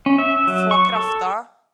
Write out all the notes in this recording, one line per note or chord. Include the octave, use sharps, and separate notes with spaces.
C#4
E5
F#3
C#6
A4